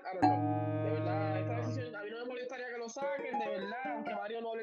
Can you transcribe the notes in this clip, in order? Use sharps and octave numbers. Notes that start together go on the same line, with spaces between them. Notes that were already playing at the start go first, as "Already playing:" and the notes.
A2 D#3 D4 F#5 G#5
C#5
A#4
G#5
C#5
B4
D4
F5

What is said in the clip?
I don't know. De verdad, esta No. decisión, a mí no me molestaría que lo saquen, de verdad, aunque Mario no hable